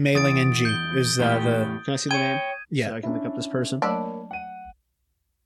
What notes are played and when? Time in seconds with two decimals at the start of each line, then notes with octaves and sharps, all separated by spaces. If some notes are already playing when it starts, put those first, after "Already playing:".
0.15 E2 D#6 A6 D7
0.65 G6 G7
1.19 E2 A2 G4
2.11 C#5 G5 G#6 D#7
3.03 C#4 D4 E4
3.82 F#3 A3 A#3 D4 C#5 B5
4.31 F#5 D#7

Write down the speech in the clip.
Mayling Ng is uh, the Can I see the name? Yeah. So I can look up this person.